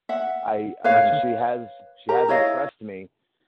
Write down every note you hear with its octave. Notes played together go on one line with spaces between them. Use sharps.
E5 F#5
B4 C#5 F5
G4 A#4 A#5
E4 C#5 D#5 F5